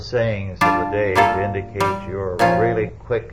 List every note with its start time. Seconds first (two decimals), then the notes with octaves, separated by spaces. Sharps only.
0.61 G3 D4 F4
1.15 G3 A#3 F4 A4
1.80 G3
2.39 A#2 F3 C#4 F4